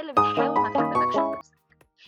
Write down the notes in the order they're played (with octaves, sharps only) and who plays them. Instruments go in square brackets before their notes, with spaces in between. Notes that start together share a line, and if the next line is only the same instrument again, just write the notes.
[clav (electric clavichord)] G#2 [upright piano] D#6
[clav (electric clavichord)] D#3 A#3 C#4
[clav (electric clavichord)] G#2 [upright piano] B5
[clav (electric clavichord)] D#3 A#3 C#4
[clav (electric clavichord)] B2 [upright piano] C#6
[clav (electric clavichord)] G#3 C#4 E4